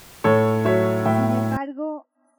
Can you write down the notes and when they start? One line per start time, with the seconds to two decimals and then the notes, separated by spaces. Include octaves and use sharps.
0.24 A2 A4 C#5
0.65 F#3 C#5 E5
1.05 A2 E5 G5